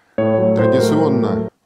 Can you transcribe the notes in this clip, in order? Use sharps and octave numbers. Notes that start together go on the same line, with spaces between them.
A2 C#5
F#3 A3
A2 C5
F#3 A3 A#4
A2
F#3 A3